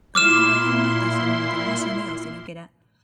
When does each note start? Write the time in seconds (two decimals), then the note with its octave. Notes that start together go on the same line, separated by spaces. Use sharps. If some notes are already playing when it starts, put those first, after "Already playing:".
0.15 A#2 E4 C6 D6 F6 E7